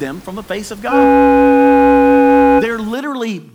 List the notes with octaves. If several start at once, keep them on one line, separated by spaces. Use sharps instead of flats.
C#4 B4 G#5